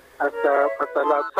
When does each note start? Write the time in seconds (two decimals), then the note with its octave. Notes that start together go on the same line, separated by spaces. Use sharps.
0.20 D4
0.33 A#4 C#5
0.51 C#5 E5
0.79 B4
1.03 E4 A5 C6 D#6
1.16 E6 F#6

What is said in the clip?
hasta hasta la